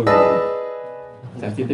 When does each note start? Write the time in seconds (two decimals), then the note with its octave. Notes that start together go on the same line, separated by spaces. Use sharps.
0.07 G#4 B4 D5 D#5 A5 E6